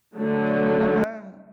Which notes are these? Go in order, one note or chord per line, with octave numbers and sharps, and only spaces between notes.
D3 F#3 A3